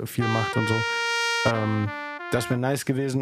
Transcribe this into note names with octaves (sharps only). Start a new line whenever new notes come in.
G4
A#4
C4
D4
F4